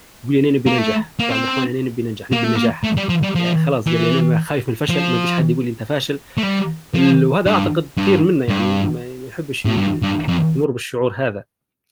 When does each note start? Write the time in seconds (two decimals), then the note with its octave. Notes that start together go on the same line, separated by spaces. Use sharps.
0.66 A#3
0.78 A3
1.19 A#3
1.30 C4
2.32 A#3
2.44 A3
2.55 A#3
2.84 A3
2.97 G3
3.09 F3
3.23 G3
3.35 F3
3.86 E3
4.89 F3
6.37 A3
6.43 G3
6.94 F3
7.46 G2
7.97 G2
8.48 G2
9.65 A2
9.77 G2
10.02 G2
10.28 F2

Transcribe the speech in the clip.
يقول لي أنا نبي ننجح. يا عبد الرحمن أنا نبي ننجح نبي النجاح. يعني خلاص قال لي أنا خايف من الفشل ما فيش حد يقول لي أنت فاشل. وهذا أعتقد كثير منا يعني ما يحبش يمر بالشعور هذا.